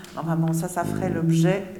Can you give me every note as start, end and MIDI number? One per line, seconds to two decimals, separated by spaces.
0.24 0.62 52
0.82 1.18 32
1.22 1.49 52